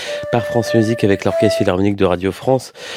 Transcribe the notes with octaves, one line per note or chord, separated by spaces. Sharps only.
D5
E5